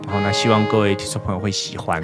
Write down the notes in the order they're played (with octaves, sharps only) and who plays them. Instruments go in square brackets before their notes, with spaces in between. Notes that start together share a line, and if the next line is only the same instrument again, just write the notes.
[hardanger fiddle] G#4